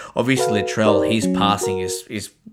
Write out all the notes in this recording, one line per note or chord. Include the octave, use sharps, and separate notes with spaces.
F#4 A4 B4 F5
D#4 G4 A#4 C5 D5
F#3 C#4
F#4 A#4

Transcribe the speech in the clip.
obviously Latrell, his passing is is